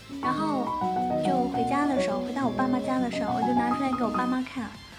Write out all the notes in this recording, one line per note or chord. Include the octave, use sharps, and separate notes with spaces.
C#4
D#3 C#6
G#3
D#4
D#4 B5
F#3 F#5
B3 F#5
D#3 D#5
F#3 F#5
C#4
B2 F#5
B3
D#4
F#3 C#5
B3
D#4
B2
G#3
C#4
C#3 D#5
F#3
C#4 D#5
B2 F#5
F#3 G#5
D#4 G#5
C#3 D#6
B3
D#6
D#4
F#3 D#6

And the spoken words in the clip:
然后就回家的时候，回到我爸妈家的时候，我就拿出来给我爸妈看。